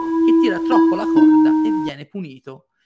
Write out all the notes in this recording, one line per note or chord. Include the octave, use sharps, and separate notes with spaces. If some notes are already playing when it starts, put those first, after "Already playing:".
Already playing: E4
E4
D#4